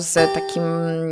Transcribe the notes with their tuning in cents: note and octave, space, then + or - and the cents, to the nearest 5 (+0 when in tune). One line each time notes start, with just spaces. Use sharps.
G4 +0 A#5 -35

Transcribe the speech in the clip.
z takim,